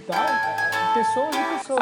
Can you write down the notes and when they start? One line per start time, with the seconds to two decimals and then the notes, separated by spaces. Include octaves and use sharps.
0.12 C#4 E4 A4 G5
0.28 G#5
0.43 G5
0.58 G#5
0.72 C#4 E4 A4 A5
1.32 C#4 E4 G4